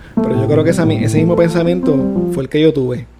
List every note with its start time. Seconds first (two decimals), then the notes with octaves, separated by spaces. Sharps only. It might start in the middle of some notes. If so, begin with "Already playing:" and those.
0.17 A3
0.34 A2
0.50 C3
0.67 G3
0.84 A2
1.00 A2
1.17 A3
1.32 A4
1.50 F4
1.65 C4
1.83 C4
1.99 G3
2.16 F3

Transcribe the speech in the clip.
Pero yo creo que esa ese mismo pensamiento fue el que yo tuve.